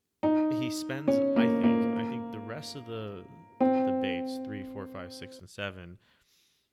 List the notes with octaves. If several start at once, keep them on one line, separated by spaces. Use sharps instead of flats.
D#4
C#4
A#3
A#3
C4